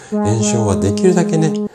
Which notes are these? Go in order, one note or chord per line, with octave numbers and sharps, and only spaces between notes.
G#3
G#3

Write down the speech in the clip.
炎症はできるだけね、